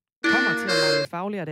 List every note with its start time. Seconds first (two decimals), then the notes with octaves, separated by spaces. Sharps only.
0.24 A#3 D4 E4 F#4
0.68 A#2 C5 C#5